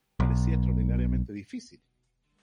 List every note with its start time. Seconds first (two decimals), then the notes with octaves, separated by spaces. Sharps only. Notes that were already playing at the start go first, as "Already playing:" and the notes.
0.20 B1